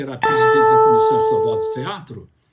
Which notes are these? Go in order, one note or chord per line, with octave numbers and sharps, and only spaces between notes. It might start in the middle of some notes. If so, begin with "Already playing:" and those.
A4 A5